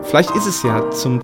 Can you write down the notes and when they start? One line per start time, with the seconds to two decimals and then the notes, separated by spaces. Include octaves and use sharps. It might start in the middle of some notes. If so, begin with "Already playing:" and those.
Already playing: F2 D#3 G3 D4
0.27 C2 C6 D#6
0.64 C3 D#3 G3 A#3 A#5 D6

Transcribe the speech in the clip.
vielleicht ist es ja zum